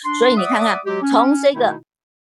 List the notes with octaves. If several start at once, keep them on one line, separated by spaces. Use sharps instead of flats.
D4 C6
D5 E5 F#5 D6 D#6
F#3 G#3 F#4 G4
C#4
B2 D#3 A3 D#4 E4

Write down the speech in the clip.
所以你看看，从这个。